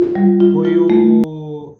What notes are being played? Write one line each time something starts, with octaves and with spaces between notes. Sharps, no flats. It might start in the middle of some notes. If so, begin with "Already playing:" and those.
Already playing: F4
G3
F4
F4
A3